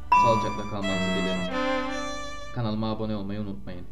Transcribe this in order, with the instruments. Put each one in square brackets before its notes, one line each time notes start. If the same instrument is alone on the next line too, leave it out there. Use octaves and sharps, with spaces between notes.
[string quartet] G#2 D6 [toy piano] B5
[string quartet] F#2 E5
C4 D4 C5
D5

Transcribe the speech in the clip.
sağlıcakla kalmanızı dilerim. Kanalıma abone olmayı unutmayın.